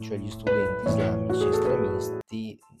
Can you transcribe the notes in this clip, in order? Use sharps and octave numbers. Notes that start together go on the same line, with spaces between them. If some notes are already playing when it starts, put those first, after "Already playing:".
Already playing: A2
B4
A2 E3 C#5
F#4
G#4
A4
B4